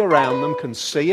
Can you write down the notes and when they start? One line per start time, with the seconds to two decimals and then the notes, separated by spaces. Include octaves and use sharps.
0.11 C6
0.17 A#5
0.24 D#5
0.30 B4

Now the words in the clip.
around them can see